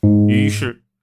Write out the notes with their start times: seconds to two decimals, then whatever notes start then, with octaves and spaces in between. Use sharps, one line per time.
0.03 G#2